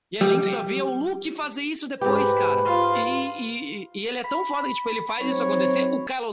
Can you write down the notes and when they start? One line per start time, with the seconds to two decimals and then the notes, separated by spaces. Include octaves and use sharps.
0.21 G3
2.01 G#2 G4 B4
2.65 F4
4.24 B5 B6
5.20 F#3 C4 D#4 C#5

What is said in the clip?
E a gente Bem. só via o Luke fazer isso depois, cara. E, e, e, ele é tão foda que, tipo, ele faz isso acontecer, o Kylo